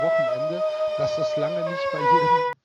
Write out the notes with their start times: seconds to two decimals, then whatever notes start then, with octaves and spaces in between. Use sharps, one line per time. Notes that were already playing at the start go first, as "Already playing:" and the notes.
Already playing: E5
0.28 D#5
1.67 C#5
2.01 B4